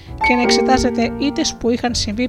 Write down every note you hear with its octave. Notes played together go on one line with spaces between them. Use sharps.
A5 C#7
A#3 G4 A#4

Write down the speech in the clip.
και να εξετάζετε ήττες που είχαν συμβεί